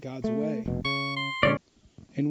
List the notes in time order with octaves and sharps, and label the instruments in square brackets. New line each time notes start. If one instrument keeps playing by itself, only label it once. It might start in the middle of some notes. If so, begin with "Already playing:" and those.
[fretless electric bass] A3
F1 B2
[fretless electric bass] C#3 [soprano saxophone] C#6
[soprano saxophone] C6
[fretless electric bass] A#2 D3 G#3 [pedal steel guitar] C#4 C#5 D5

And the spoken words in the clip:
God's way. And